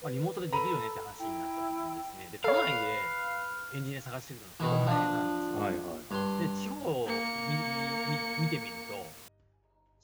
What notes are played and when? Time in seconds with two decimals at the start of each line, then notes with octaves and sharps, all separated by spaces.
0.02 B4
0.53 A4 A#5 B5 D#7
1.19 E4 G5
2.44 A4 B4 C#5 F5
4.60 B2 D#3 E3
4.87 F3 D4
6.11 G2 C6
7.06 A#3 C#7